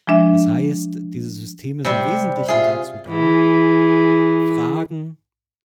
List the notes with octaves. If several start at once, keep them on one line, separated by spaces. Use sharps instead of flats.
F3 G#3 D4 E5
C3 G3
F4 G#4 E5
E3 G#4